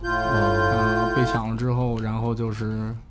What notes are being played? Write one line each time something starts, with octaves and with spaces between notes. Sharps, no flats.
A2 F4 G6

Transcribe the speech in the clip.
哦，嗯、被抢了之后，然后就是